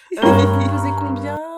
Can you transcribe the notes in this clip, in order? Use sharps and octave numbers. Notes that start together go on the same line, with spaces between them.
G2 A#4 C#5 A#5 G7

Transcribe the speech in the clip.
Euh, vous pesez combien